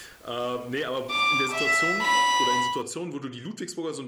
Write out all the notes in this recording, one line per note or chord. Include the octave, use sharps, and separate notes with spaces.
D6
E5
B5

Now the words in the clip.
Äh, nee, aber in der Situation oder in Situationen, wo du die Ludwigsburger so ein